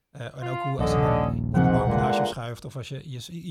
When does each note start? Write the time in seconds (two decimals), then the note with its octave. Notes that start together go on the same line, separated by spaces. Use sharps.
0.41 F4
0.79 D#1 A#1 D3 C#4 A4 D#5 F5
1.54 G#2 D#3 F3 C4 F#5
1.87 E2 A#2 D3 G#3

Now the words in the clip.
En ook hoe als iemand in de bank naast je schuift of als je, je,